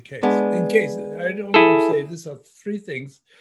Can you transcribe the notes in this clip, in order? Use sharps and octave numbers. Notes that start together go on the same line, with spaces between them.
G#3 B3 D4
E4 G#4 A4